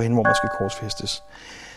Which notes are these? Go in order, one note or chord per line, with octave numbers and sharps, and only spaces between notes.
D5 G5 C#6 F#6 G#6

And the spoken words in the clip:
hen, hvor man skal korsfæstes.